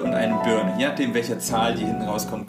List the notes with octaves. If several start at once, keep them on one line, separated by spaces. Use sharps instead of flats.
B2 F#3 A3 C#4 E5
F#5
B5
E5 A5
C#2 B2 F#3 C#4
F#5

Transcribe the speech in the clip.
und eine Birne. Je nachdem, welche Zahl, die hinten rauskommt,